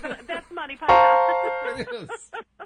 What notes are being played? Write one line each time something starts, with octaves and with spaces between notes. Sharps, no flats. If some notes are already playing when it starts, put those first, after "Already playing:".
C5 F5 A5 A#5 C#6